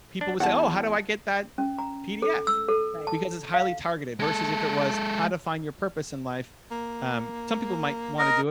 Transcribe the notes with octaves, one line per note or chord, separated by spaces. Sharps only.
D4
E2 F#5 A5
C#4
A#5
A4
E6
A4
A5
F5
G#3 A4
A#3
A#4 D#5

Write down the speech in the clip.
people would say, "Oh, how do I get that PDF?" Right. Because it's highly targeted versus if it was how to find your purpose in life. Um, some people might want to do